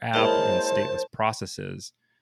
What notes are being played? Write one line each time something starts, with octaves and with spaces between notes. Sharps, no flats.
G#3 A#3 E4 G#4 A#4 C5 C#5 A5